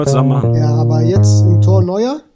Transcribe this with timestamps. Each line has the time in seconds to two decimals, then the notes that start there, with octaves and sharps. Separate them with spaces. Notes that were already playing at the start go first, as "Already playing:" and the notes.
0.06 C#3
0.43 A#2
1.16 G#2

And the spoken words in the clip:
wir zusammen machen. Ja, aber jetzt im Tor Neuer.